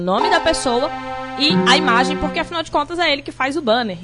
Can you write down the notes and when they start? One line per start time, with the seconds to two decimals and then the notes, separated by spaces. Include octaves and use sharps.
0.18 C4 G#4 A5
1.50 F#3